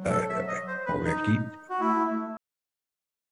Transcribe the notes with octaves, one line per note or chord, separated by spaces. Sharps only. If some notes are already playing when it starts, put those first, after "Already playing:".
Already playing: F#3
A4
E5
D#5
C5
B4
D#4
F#4
A3 E4
A3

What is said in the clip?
aquí.